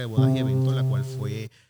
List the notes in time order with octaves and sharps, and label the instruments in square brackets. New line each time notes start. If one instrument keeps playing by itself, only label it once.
[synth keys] C3